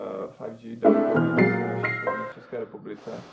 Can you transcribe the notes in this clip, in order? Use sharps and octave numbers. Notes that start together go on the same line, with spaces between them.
G#3 A3 C4 D4 E4
B2 E3 C5 F6
A#2 F#3 G#3 A6 C7
E6 F6 A#6 C7
C5